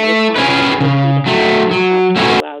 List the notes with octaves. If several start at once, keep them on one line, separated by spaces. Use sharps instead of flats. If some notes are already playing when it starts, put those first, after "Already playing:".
Already playing: A3
C#4 G#4 B4
C#3
F#3 A3
F#3
A3 C#4 F#4 B4